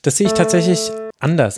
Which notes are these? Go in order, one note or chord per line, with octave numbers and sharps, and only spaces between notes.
A3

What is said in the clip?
Das sehe ich tatsächlich anders.